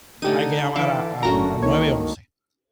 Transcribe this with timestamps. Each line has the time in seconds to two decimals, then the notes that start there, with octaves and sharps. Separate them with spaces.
0.22 A2 D3 D#4 G4 D#7
0.76 D3 E3 A4 F5 B5 D6
1.23 F#1 D3 A3 C#4 F#4 A#4 A#5 A#6
1.62 C#2 D#3 A#3 C#5 C#6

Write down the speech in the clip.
hay que llamar al, 911.